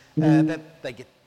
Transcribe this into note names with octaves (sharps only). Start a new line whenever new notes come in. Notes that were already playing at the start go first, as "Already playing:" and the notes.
D#3